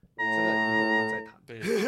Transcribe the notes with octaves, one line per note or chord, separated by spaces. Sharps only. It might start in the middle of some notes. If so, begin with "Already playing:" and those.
A2 A#5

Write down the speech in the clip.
这个以后我们再谈。对，